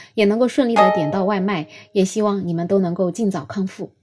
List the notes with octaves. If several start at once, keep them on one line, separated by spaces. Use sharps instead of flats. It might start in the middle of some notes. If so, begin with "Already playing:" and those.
G#4 A4 D#5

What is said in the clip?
也能够顺利的点到外卖，也希望你们都能够尽早康复。